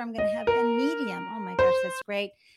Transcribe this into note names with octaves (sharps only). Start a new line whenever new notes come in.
D#5
A#4
C5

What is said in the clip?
I'm going to have and medium. Oh my gosh that's great